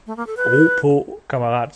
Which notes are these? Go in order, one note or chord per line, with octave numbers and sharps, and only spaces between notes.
A3
A#3
A4
B4